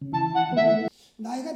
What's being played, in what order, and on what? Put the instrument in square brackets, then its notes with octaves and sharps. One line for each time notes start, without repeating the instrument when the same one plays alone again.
[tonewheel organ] C#3
[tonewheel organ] E3 [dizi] A5
[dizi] F#5
[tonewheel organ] B3
[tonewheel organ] E3 A3 [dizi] E5